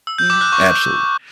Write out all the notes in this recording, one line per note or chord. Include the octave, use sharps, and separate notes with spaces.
E6
G6
D6
F#6
C#6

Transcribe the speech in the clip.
hmm Absolutely.